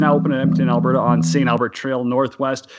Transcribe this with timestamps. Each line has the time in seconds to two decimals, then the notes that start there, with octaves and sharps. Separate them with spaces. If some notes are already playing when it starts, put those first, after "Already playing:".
Already playing: E3 G3 C4
0.43 E3 G3 B3
1.07 E3 B3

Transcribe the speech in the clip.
Now open in Edmonton, Alberta on St. Albert Trail Northwest.